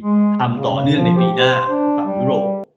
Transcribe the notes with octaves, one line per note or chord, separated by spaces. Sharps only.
G#3
C#3
F3
G4
C5
D4
G3